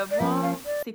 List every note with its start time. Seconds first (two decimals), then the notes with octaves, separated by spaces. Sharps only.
0.11 D5
0.19 F3 A#3 C#4 E5
0.43 F5
0.66 D5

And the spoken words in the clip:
voir c'est